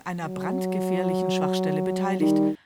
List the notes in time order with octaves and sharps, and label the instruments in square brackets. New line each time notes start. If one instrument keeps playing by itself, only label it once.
[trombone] F#3
[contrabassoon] D#3 [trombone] G3